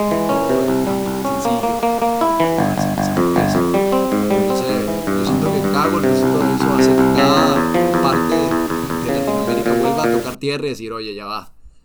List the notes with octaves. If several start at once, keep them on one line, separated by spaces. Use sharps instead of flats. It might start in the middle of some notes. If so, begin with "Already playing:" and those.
Already playing: G#3
E3
C#4
C3
C2
G3
C2
C#4
A#3
A#3
A#3
A#3
E4
E3
G1
G1
G1
F2
G1
F2
G3
C4
G#2
G3
C4
G#2
E3
G2
G#1
G3
G2
G2
C3
C2
C2
C2
C3
C2
C#3
E2
E2
F3
E2
E2
E3
E2
E2
E2
C#3
G#3
A#2
A#2
A#3
A#2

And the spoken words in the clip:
no todo es tan sencillo como nosotros a veces pensamos que es. Entonces, yo siento que cada golpecito de eso hace que cada parte de, de Latinoamérica vuelva a tocar tierra y decir, oye, ya va,